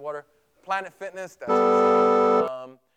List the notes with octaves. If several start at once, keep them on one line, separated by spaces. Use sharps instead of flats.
G3 B3 A4